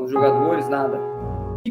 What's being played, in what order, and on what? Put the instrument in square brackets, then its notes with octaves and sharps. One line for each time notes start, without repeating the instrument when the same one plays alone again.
[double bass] B2 [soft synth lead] G#4
[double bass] A#1 F#2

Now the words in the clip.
os jogadores, nada. E